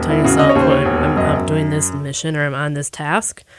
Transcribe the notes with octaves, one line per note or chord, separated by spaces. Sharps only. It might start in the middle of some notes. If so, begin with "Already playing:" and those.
Already playing: E1
E4
C#3 F#4
D#5
C#5
D#2 C5
C#5
E1
F#2 D#5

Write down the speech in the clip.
telling yourself, well, I'm, I'm I'm doing this mission or I'm on this task.